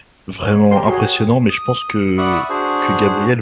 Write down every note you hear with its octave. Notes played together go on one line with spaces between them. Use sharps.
C#5
G4 A#4 C6
F#4 G#4 C#5
D#6
D5 E5 F#5 B5 C#6 D#6
D4 F#4 G#4 C5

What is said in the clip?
vraiment impressionnant, mais je pense que, que Gabriel